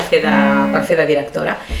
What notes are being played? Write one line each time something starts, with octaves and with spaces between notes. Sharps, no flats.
G#3 C#4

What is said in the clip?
fer de, per fer de directora.